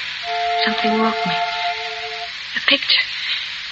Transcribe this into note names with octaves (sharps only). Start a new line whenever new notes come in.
A4 F5